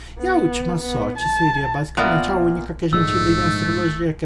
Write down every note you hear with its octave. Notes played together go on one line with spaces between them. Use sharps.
B3
B3
A5
A#2 B3 A#4 D5 E5
A#1 G#2 D3 G#3 A3 E6